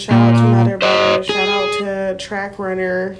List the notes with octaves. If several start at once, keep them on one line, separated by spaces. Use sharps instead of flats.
A#2
C5 D#5
G#4